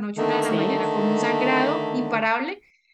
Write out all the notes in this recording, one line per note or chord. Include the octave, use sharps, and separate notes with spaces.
D3 D#3 A3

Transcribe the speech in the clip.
noche, una de la Sí, mañana con un sangrado imparable.